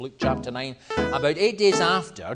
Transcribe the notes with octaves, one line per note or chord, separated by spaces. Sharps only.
D#2 C#3 G#3 B3 E4
A4
D#2 C#3 G#3 B3 E4 B4
E2 D#3 A3 C#4 A4